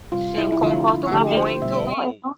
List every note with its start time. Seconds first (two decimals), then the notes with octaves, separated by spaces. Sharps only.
0.12 C3 G3 F4
0.38 E4
0.52 E4
0.62 D3 F3 A3 F4
1.12 D3 F3 A3 G4
1.37 C5
1.62 B2 G3 E5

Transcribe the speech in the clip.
Sim, Eu- concordo eu- muito. Doll-